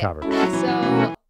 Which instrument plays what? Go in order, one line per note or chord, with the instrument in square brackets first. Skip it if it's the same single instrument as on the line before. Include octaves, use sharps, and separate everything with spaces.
[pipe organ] G#3 C#4 F#4 A4 [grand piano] E4
[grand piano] E4
F#3
E3
E3
[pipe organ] B2 A3 C#4 F#4 [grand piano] E3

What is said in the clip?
Cover. So